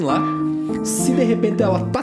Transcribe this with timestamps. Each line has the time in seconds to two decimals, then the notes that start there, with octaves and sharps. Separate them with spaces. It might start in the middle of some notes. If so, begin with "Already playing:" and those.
0.09 D#3 D6
0.40 D#3
0.69 A3
0.99 F3
1.29 A#3
1.59 A2